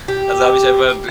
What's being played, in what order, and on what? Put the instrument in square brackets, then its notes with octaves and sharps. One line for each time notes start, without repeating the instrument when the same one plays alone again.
[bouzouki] G4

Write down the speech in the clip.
Also habe ich einfach,